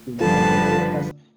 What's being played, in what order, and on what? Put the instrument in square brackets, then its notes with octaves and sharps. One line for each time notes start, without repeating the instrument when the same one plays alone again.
[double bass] F#1 G3 [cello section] D3 F3 B4 [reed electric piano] F4 A4 [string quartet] A5